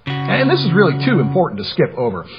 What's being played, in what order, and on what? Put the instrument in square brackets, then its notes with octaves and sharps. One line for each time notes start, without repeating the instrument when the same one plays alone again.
[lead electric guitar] C#3 F#4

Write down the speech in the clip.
And this is really too important to skip over.